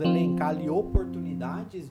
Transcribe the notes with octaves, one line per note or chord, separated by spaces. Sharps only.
F3 C4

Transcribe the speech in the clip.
elencar ali oportunidades